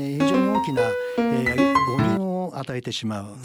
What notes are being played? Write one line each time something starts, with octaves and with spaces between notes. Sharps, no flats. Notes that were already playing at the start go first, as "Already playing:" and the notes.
C#4
C4
A#5
B4
A#3
B6
C#4
C6
A2